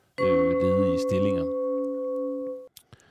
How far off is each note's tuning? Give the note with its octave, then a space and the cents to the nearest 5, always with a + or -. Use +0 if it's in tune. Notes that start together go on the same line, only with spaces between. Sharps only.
C#4 +20 C5 -45 C#6 +0